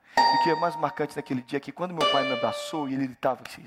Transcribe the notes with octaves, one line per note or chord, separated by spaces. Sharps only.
A#5
D5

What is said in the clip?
E o que é mais marcante naquele dia é que quando meu pai me abraçou e ele estava